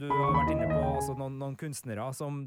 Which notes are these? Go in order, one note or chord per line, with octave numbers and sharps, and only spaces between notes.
C#3 B5
C#6
D#2
B5
E3 D#5
E5
D#2 D#5
C#3 G5
G#5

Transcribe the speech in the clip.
du har vært inne på, altså noen, noen kunstnere som